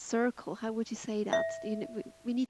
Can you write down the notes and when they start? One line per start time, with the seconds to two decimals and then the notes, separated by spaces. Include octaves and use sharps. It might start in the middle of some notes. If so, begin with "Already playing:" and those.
1.33 E5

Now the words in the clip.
circle. How would you say that? We, we need